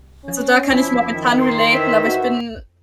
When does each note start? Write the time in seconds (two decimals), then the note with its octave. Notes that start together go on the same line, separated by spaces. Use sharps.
0.24 C#4
0.70 F3 E4
1.12 D#3
1.40 C6
1.72 E3 C5 E5
2.04 F#4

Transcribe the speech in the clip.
Also da kann ich momentan relaten, aber ich bin